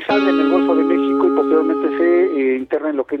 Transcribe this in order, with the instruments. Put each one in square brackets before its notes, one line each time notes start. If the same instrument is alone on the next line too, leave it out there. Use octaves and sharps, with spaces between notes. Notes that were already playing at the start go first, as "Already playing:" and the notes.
[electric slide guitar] C#4 [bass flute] G#4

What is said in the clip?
salga en el Golfo de México y posteriormente se eh, interna en lo que es